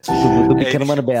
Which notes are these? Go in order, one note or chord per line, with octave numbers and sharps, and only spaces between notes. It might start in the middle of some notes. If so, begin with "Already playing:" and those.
C2 C3 E3 F#5 A5
C3 E3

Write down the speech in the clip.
Do, do pequeno é, Mano Beto.